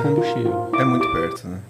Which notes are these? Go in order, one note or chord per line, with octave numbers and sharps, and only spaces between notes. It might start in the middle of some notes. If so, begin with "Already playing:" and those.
Already playing: A#4
F4
F4
E4 D6
G4 D6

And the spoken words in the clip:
combustível. É muito perto, né?